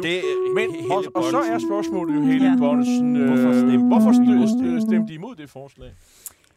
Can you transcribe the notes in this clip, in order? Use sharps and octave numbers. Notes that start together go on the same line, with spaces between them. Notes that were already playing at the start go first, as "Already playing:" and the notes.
F#4
E4
F#4
E4
E4
D4
C4
C4
B3
B3
B3
A3
B3
B3
A3
B3
C4
B3
A3
A3